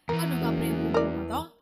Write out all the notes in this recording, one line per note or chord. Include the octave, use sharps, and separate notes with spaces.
E2 E3 A#4
F#1
A#4 D5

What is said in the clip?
ហើយនោះក៏ប្រេងពូនពូក៏ត